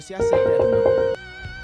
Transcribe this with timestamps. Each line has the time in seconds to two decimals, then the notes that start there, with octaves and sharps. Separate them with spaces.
0.20 A#4
0.33 C5
0.46 A#4
0.60 C5
0.73 A#4
0.86 C5
0.98 A#4